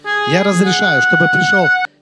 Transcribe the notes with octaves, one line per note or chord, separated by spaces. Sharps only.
G#4
F#5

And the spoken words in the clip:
я разрешаю, чтобы пришел